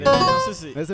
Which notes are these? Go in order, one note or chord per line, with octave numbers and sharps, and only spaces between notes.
C#4
B3
F#4
C5